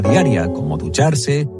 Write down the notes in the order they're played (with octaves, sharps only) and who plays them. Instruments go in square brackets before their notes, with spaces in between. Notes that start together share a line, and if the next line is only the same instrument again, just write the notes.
[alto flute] C4 [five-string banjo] G#4 C#5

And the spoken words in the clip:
diaria, como ducharse,